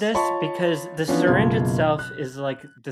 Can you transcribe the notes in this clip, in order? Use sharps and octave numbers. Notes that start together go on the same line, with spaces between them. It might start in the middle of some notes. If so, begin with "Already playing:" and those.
F4 C#5 D#5 A5 B5 C#6
E3 F3 B3 C#4 D4
F#1 B2 A#3 F4 G#4 G#6
F#6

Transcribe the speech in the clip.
this because the syringe itself is like the